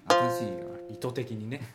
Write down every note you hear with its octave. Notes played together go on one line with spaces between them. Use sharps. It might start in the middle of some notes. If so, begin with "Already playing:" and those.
F3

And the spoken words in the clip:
新しい家を意図的にね。